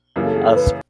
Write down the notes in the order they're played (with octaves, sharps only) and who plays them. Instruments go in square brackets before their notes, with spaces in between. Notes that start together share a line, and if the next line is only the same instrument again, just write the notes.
[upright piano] F#2 C#3 E3 G3 A#3 [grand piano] A#4
[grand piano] A4
G#4
A4
B4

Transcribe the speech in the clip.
as